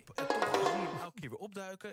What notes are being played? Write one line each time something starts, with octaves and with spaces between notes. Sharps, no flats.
C#4
G#4
G#3
G3
F4